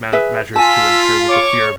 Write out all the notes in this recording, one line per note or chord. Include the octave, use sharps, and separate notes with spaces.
G#4 B4 E5
F4 G#5 A5 E6 B6
C#5 C#6 D6